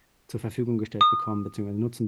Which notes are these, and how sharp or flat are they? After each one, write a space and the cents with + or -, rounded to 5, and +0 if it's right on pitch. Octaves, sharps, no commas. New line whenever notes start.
D#6 -25